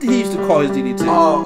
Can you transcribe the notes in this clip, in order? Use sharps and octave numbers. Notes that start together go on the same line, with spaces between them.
G3
G3
G3
E3